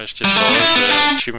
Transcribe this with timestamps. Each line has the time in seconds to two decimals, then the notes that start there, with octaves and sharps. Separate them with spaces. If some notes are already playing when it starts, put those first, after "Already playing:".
0.25 G3
0.36 A3
0.49 B3
0.54 D4
0.59 E4
0.75 B3
0.90 D4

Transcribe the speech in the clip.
ešte to, že čím